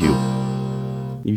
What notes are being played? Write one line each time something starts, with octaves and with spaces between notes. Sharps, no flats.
C2 A#2 G3 D4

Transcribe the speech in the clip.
you. You